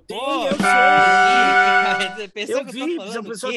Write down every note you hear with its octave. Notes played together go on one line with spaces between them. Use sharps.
G3 F#5